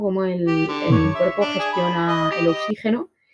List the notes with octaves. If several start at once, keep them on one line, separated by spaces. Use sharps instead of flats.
G4
D3
C#5
E5
D4
G#4
B5
D#5
G4
D#5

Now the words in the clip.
Cómo el, cuerpo gestiona el oxígeno